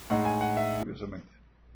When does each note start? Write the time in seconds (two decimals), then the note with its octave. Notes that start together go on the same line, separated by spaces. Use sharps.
0.10 A2 G#3 D#4 F#5
0.25 G#5
0.41 F#5
0.57 E5